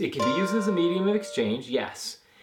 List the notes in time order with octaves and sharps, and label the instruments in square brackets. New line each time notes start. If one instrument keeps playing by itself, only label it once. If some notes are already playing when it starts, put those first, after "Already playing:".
[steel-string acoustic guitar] A#4 D5 [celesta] C6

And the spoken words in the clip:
It can be used as a medium of exchange, yes.